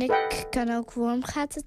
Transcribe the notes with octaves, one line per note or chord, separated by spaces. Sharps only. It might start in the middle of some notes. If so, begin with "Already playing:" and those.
A4 B4 D#5 F#5 G5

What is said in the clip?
ik kan ook wormgaten